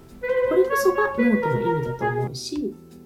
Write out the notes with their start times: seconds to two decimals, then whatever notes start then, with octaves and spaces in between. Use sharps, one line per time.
0.23 B4
0.29 C5
0.36 B4
0.47 C5
0.70 C#5
0.95 C#5
1.18 B4
1.42 A#4
1.65 A#4
2.01 G#4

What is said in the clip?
これこそがノートの意味だと思うし